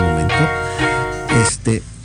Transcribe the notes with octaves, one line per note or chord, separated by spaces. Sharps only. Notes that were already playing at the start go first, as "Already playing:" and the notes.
Already playing: F#4 A#4 F5
D#4 F#4 A#4 F5
D#4 F#4 A#4 F5
D#4 F#4 A#4 F5